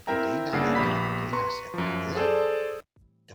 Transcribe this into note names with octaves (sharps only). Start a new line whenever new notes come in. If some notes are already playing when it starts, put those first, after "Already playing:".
C4 E4 A#4 E5 G5 A#5
G1 C#3 A#3 D4 F#5 C7
A#1 B3 G4 B5 B6
B4 A#5 C6 C#6
F#2 F3
G#4 A4 C5 D5